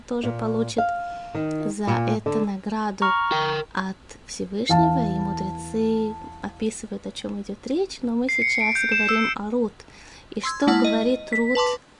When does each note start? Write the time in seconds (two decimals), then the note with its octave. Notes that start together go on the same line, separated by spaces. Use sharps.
0.24 A#2
0.78 F5
1.35 D#3
1.87 A#2
2.26 D3
3.02 A#5 C#6 F6
3.32 A#4 G5
4.69 E2 F5 A5
8.29 C7
8.42 C#7
8.61 D7
8.75 G6
8.92 E7
9.09 E6
10.43 C6 E6 G#6
10.67 G#3 A#3 E4 F#5 A5 F6
10.84 D#5
11.33 B6
11.55 B4 A5 C6 D6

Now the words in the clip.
тоже получит за это награду– от Всевышнего, и мудрецы описывают, о чем идет речь, но мы сейчас говорим о Рут. И что говорит Рут